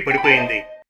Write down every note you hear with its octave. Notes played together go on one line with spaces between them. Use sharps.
G5
B5
A5
C5
D#5